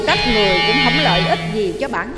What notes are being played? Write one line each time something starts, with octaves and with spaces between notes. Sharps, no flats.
E3 G#5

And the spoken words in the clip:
trách người cũng không lợi ích gì cho bản